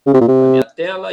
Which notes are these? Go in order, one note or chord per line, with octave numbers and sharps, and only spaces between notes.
C#3
C3
A#2
C3